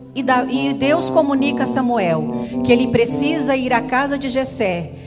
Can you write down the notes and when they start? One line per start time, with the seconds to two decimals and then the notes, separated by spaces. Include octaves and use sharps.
0.24 A2 C4
0.52 C#3 C#4
0.81 C3
1.09 C4
1.38 B2 A#3
1.94 A#2 A#3
2.22 B2
2.51 C3 B3
2.80 A#3
3.08 D3 C4
3.65 D#3 C4